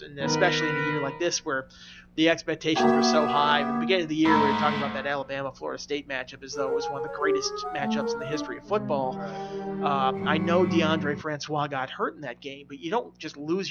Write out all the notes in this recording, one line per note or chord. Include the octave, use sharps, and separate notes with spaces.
D#3 B3 A#4 B4
A#3 B3 F#4 G4 E5 G5 G#6
G#2 G#3 A3 B3 A#5 B5 E6
A4
A#4
G#5
A#4
C#5
G4
G#4
F#5
A3
A#4
E5
D4
C3 G#3
D#3 G3 G4
G#2 F#3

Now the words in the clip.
And especially in a year like this where the expectations were so high. At the beginning of the year, we were talking about that Alabama Florida State matchup as though it was one of the greatest matchups in the history of football. Right. Uh, I know Deondre Francois got hurt in that game, but you don't just lose